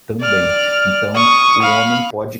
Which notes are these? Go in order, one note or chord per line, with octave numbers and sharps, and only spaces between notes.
D5 F6
C#6 D#6
F5 B5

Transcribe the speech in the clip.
Também. Então, o homem pode